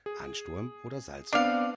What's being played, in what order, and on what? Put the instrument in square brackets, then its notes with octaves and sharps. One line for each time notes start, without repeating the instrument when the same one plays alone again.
[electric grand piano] G#4
[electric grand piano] B3 C4 D5 [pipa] D4 F5